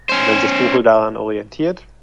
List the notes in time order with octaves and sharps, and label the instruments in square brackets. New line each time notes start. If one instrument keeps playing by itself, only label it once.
[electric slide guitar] C#4 C5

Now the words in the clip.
Wenn sich Tuchel daran orientiert,